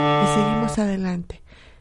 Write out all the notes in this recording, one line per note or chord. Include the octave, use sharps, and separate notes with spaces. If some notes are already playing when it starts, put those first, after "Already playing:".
Already playing: D3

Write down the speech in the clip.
y seguimos adelante.